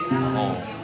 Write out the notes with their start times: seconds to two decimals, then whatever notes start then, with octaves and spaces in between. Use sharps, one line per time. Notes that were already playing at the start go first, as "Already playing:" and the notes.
Already playing: D#6
0.11 C3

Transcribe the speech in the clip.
然后